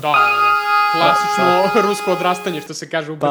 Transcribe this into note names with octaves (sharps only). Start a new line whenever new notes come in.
G#4 D#6 F6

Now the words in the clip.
Da, da, da. Klasično rusko odrastanje, što se kaže u Tak.